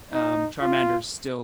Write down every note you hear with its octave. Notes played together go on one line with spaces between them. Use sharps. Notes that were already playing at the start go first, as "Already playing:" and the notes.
D#4
F4